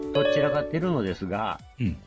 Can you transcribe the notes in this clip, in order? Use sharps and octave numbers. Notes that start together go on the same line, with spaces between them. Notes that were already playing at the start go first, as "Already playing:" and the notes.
Already playing: D4 F#4 A4
C#5
D5